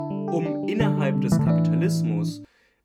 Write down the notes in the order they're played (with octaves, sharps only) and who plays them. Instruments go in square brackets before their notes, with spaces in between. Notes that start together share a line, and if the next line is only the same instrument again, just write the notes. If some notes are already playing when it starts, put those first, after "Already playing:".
Already playing: [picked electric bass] D3 [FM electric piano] E4 A4
[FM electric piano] G3
G4
D4
G3
[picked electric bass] D3 [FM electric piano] D4
[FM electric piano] G3
C3
[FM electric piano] A2 [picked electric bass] E3
[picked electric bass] D3
[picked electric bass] E3 [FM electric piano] D4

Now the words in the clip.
um innerhalb des Kapitalismus